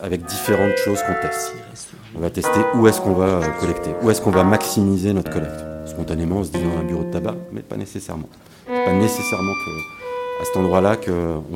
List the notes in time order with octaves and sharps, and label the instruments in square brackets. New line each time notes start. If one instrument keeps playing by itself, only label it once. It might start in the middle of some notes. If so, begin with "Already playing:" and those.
[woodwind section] D2 F3 A#3 B3
B4 C5
F#4 A4 E5 F5
[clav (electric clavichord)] D#3 [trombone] B4
[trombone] F#3
[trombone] F2 [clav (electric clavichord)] A#3
[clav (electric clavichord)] D#3 F#3
[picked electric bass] D#2
F3
[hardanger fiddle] B3
D6
B4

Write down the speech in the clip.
avec différentes choses qu'on teste. On va tester où est-ce qu'on va euh, collecter, où est-ce qu'on va maximiser notre collecte? Spontanément, on se dit dans un bureau de tabac, mais pas nécessairement. C'est pas nécessairement à cet endroit-là qu'on